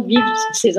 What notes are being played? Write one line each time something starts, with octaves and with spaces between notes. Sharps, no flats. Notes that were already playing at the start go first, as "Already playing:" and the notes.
A4